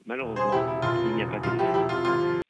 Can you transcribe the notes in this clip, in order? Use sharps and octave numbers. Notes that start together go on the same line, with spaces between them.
E1
C#3 G#4 C5
E1 E4 G4
C#3 E4
F1 F4
C#3
E1
E3
C2 F4
F3 E4 G4
E1 E4 G4
C3 F4
G#1 F4
F3